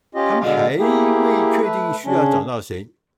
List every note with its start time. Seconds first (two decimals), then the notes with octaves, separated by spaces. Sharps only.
0.15 C#4 F4 G4 D#5
0.41 B2 D3 G#3 F5
0.79 A#3 E4 G4 G#4
1.62 A3 B4
2.05 C#3 C#4 D4